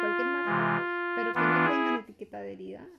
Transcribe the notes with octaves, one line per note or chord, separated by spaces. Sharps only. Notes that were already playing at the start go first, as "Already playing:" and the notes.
Already playing: F4
C3 E3 G#3
E3 B3 D4 F4
E4 G#4